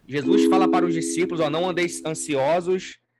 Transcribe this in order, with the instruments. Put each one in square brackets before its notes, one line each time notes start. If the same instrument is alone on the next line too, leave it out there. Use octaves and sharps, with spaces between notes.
[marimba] C4 E4 G#4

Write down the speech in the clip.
Jesus fala para os discípulos: ó, não andeis ansiosos